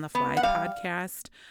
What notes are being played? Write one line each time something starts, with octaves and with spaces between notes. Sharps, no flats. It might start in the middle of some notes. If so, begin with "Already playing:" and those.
B3
F#5
G3 F5